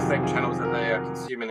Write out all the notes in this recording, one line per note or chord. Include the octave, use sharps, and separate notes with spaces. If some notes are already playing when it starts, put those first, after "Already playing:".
Already playing: F2 C3 D#3 F#3 F4 G#4
F4 G#4
F#4 A#4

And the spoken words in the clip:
same channels that they are consuming